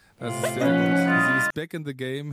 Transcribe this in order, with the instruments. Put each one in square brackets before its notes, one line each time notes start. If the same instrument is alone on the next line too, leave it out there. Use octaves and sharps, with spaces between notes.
[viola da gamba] A2 C3 F4
[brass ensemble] F3 D#4 F#5 [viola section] C#4 [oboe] B4
[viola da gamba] G3 E4 [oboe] F4 [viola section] D#5